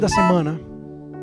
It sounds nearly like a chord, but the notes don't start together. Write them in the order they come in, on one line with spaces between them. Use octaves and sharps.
A5 B5 E5